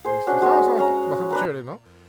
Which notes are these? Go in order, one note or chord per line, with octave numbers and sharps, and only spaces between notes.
G#4 C5
C#4 D4 F#4
G#3 F#4
C#4 A#5
D4 B4 A#5